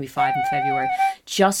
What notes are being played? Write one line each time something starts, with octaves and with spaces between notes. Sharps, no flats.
F#5
G5
F#5
G5
F#5
G5
F#5
G5
F#5
G5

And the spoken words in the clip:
be five in February. Just